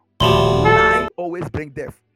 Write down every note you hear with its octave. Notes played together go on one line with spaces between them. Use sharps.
D#1 D2 A2 F3 G4 B5 C6
A4